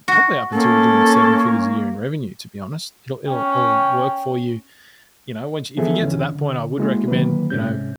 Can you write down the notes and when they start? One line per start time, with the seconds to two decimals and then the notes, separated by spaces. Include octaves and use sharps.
0.08 F#4
0.53 A#3 C#4 A4
3.28 C#4 G5
5.77 E3 F3 B3 G#4 A4 E5
6.01 E2 D3 E3 C#4
6.35 D3
6.78 G#3 A#3 E4 F#4
7.08 D3 D#3 F#3 A#3 B4
7.50 C2 G#2 C3 C#4 G6